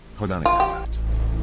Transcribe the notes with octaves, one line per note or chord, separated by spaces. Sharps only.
F4
G4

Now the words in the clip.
خدا نگهدارتون.